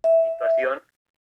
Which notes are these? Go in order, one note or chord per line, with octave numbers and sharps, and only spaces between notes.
E5